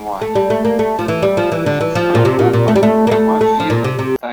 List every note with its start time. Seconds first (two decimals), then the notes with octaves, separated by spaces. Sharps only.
0.21 A3
0.35 G3
0.50 A3
0.65 A#3
0.79 A3
0.99 F3
1.08 E3
1.23 G3
1.37 F3
1.52 E3
1.66 D3
1.81 E3
1.95 F3
2.15 A#2
2.25 C3
2.39 A#2
2.53 A#2
2.68 A3
2.76 G3
2.83 A3
3.07 A#3
3.11 A3
3.41 A3
3.60 F3
3.70 A#2
3.84 C3
3.99 C3